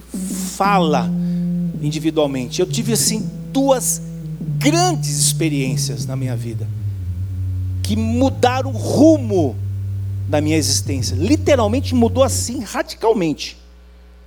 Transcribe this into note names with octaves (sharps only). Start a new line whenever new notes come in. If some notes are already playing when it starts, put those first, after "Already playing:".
F#3
F#3
F3
E3
D#3
D3
D#3
C#3
C#3
E3
E3
D#3
D#3
D3
D3
C#3
B2
C3
B2
A#2
G#2
G2
F#2
F2
G2
F#2
G#2
G2
G2
F#2
F2
F#2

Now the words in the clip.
fala individualmente. Eu tive assim duas grandes experiências na minha vida que mudaram o rumo da minha existência. Literalmente mudou assim radicalmente.